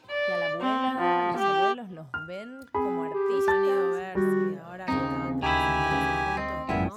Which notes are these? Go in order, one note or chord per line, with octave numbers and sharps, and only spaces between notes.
D5
C4
F3
G4
F6
C4 G#4 B5
G4
A5 A6
G3 F#4
D#2 A2 C#3 C4 D#4
D2 D#3 E4 G4 G#5
C#3 E3 C#4
C4 D#5
G#1 C#2 F#2 A#2 B3 E4 E5 G5